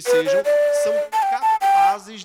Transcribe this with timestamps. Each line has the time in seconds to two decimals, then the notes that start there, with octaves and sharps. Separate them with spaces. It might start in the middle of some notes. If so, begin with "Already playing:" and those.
0.07 B4
0.26 C#5
0.45 D5
1.13 A5
1.23 G5
1.42 A5
1.61 G5